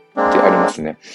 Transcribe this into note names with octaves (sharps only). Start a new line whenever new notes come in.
G#3 A#3 C4 D4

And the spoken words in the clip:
てありますね。